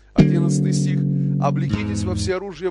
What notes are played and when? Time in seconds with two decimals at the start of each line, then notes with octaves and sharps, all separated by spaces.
0.18 C#3 F#3 A#3 C4
1.69 E2 G#2